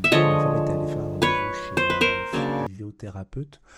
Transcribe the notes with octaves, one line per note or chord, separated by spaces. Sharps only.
E5
D3 F3 G#3 C#5 D#5
B4 C#5
C5
B4
A#4 C5
C#3 F#3 A#3 D4